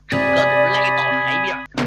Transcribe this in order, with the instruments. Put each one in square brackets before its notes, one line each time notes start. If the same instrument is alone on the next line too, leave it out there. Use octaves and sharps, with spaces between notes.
[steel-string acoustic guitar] C3 [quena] D5 [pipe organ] G#5 B5 D#6